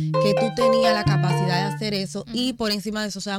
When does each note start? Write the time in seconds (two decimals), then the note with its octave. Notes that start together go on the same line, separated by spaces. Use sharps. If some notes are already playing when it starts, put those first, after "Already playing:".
Already playing: D#3
0.14 C5
0.37 G5
0.61 C5
0.83 F4
1.06 D3 F4
1.30 A#4
1.52 D4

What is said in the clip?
que tú tenías la capacidad de hacer eso y por encima de eso, o sea,